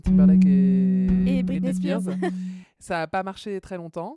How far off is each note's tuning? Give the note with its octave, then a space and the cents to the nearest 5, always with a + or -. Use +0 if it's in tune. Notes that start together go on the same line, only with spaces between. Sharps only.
F#3 +15
F#3 -10